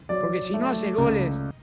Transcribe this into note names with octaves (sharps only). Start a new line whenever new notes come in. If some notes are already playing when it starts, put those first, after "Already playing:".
F#3 D5
A3
C#2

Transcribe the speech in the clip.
Porque si no haces goles,